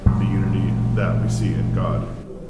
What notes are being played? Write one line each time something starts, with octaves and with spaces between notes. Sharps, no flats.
A1 A#2 F#3 G#3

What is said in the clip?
the unity that we see in God.